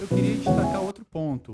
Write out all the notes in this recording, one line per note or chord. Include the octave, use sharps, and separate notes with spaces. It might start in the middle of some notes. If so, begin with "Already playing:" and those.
B1 B2 F#3 C#4 B4
E1 E2 C#3 C#5 F#5
E5 G#5